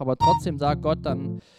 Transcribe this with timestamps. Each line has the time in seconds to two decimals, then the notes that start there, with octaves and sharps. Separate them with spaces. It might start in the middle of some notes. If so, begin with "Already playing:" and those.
0.20 F2 C3 D#3 A#5
0.65 D2 C3 F3
1.09 A2 F3 A3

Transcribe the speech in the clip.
Aber trotzdem sagt Gott dann